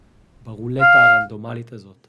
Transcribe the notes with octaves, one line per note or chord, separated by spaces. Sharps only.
F5